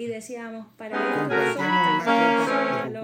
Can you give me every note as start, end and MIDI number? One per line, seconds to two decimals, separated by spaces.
0.93 1.24 55
0.93 1.24 56
0.93 1.24 59
0.93 1.24 61
0.93 1.24 63
0.93 1.24 68
1.30 1.51 57
1.30 1.51 66
1.30 1.51 68
1.30 1.51 70
1.59 1.98 54
1.59 1.98 83
2.06 2.43 58
2.06 2.43 61
2.47 2.82 52
2.47 2.82 57
2.47 2.82 60
2.47 2.82 61